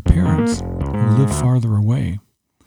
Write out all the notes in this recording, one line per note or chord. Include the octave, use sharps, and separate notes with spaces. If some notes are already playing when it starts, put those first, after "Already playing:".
F2
D#3
A#3
F1
C#2
G#2
D2